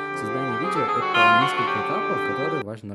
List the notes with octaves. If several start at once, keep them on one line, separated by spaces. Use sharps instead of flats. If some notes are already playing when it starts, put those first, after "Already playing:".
Already playing: D3 G4
F2
F3
F2
C4 G#4
D3 A4
G#4
G3 F#4
D3 F4
C4
F#4
D3
F#4
F#3 G4
F2
D3
F2
F#3